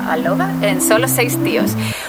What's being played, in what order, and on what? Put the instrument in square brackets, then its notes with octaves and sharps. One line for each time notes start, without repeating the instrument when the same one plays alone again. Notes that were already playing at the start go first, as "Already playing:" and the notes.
Already playing: [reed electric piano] G3 B3
C4
[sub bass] E3 [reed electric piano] C4
[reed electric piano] C4
D4
E4
[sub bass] C3 [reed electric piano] E4
[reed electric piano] C4
D4
E4
D4
A3
G3
[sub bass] A2 [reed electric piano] A3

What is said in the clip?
al loba, en solo seis tíos.